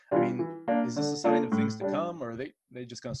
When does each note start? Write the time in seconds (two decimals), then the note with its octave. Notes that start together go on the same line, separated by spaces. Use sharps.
0.11 E3 G3 D4 F4
0.39 E3
0.68 A#3 D4
0.96 D3
1.24 F3 A#3 D4 A4
1.52 A2
1.81 G3 D4